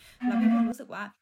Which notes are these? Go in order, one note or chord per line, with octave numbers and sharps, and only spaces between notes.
B3
A#3
A3
A#3